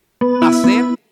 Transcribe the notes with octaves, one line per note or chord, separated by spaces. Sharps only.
B3
E4
B3